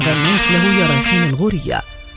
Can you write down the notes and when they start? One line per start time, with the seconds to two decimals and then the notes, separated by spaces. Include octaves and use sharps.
0.02 C3
0.14 D3
0.24 F3
0.32 G3
0.37 A#3
1.06 A#3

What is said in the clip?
غنيت له يا رايحين الغورية.